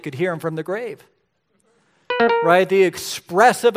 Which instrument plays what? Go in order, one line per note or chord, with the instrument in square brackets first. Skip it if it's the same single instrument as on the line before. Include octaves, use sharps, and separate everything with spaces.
[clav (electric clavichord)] B4
A#3
A#4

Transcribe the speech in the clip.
could hear him from the grave. Right? The expressive